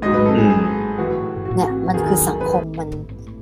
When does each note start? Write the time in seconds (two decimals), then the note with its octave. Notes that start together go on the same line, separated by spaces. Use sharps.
0.02 G#2 F#3 D#5
0.14 B4
0.26 A4
0.38 G#4
0.50 G#4
0.98 A2 E3 F#4
1.45 F#4
1.63 F#4
1.94 E2 D#3 F#3 G#4
2.41 B4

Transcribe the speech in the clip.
อืมๆเนี่ย มันคือสังคมมัน